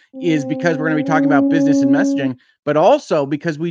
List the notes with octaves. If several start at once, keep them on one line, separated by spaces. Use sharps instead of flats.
C4
C#4
C#4